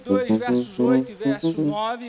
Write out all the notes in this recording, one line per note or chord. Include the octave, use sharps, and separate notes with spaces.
G2
A2
B2
B2
C3
C#3
E3
D#3
D3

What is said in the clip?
2, versos 8 e verso 9